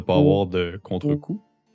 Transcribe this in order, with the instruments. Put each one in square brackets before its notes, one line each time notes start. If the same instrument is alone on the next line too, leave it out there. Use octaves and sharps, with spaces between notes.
[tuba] D3
D3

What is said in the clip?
pas avoir de contre-coup?